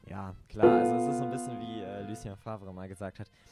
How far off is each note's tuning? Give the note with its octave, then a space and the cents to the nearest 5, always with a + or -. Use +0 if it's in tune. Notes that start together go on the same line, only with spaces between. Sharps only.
B3 +0 F4 +5 A4 +0